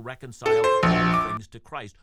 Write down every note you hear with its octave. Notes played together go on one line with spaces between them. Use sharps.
A4
C5
A#1
D6